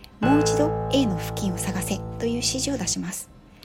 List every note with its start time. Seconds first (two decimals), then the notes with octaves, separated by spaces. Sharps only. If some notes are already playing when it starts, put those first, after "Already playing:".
0.22 A1 G#5 F#6 E7